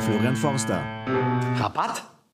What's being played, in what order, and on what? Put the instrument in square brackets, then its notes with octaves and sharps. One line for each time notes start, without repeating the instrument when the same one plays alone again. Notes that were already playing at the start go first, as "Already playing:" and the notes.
Already playing: [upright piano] A2
C3
B2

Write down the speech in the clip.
Florian Forster. Rabatt?